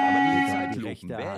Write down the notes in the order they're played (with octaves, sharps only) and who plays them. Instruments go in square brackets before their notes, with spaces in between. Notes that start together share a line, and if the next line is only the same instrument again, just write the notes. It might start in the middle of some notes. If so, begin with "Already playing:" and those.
Already playing: [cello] C#4 [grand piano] F#5 G#5